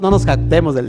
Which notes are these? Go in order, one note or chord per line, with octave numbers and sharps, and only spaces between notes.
A#1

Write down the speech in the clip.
no nos jactemos del